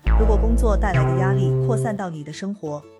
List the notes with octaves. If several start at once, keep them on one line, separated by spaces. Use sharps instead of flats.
A1
C3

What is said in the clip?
如果工作带来的压力扩散到你的生活，